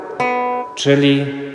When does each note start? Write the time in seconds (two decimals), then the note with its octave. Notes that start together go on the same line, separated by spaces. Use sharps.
0.20 B3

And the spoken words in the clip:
czyli